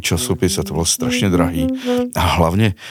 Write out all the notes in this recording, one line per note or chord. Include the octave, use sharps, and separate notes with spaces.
B2
G3
B3
C4
C4
B3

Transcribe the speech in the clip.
časopis a to bylo strašně drahý. A hlavně